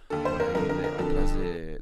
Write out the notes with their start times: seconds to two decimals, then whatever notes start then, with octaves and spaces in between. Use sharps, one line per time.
0.10 D#2 D3 A4
0.25 C5
0.40 A#4
0.55 F2 D3 A#4
0.69 A#4
0.84 A#4
0.99 F2 D3 A4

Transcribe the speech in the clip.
por ahí de atrás de